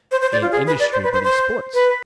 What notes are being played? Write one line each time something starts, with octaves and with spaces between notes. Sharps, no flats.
C5
C5
D5
F4
G#4
B4
D5
C5
B4
C5
C5
B4